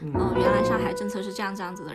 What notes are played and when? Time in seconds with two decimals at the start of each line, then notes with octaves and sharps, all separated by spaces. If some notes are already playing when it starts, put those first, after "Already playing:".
0.14 B1 A#2 F#3
0.35 B4
0.45 C5
0.75 B4